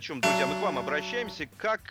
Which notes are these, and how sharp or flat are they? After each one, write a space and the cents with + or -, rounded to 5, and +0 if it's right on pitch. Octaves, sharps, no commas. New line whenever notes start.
F#3 +20 D4 +5 E5 +40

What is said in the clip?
чем, друзья, мы к вам обращаемся. Как